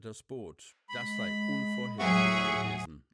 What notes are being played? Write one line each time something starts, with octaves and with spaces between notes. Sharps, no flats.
G#3 B5
A2 F#3 G#4 E5 F#5 C#6